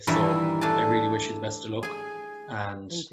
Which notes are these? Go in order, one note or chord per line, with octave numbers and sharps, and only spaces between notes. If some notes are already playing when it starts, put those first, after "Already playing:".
G2 A#2 D#3 E3 E5
A3 D4 G#5 A5
G#4 G#5